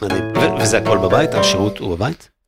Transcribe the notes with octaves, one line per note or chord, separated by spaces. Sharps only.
A2 G#5
F#3 A3
A2 G#5
F#3 A3
B2
G3 C4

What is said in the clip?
מדהים. ו- וזה הכל בבית? השירות הוא בבית?